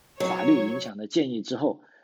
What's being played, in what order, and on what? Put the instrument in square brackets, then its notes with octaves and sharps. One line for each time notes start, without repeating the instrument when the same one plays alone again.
[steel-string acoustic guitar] F#3 [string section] C#5